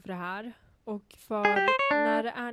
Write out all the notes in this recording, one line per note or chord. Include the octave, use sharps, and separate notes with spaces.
G#4
G4
C5
C#5
D4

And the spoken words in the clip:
för det här. Och för när det är,